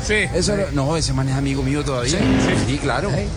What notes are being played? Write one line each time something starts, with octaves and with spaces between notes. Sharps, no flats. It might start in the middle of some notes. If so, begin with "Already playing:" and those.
F1 F2 A2 C3 G3